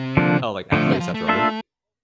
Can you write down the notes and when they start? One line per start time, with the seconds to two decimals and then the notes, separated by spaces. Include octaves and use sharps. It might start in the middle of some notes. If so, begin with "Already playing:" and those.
Already playing: C3
0.17 D3 F3 A#3 D4
0.72 A2 D3 F3 A3
0.86 C3
1.00 F3
1.14 A3
1.28 A#3 D4 F4 A4 E5